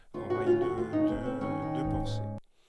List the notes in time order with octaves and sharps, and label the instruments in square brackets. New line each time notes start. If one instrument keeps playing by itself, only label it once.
[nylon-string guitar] C#3 F4
C#3 F#4
F4
D#2
F#4
D#2 F4
D#4
C#3
C4
C#3
C4
D#3 C#4
D#3
G#2
G#2